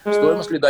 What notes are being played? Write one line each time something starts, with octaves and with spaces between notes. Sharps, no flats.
G#3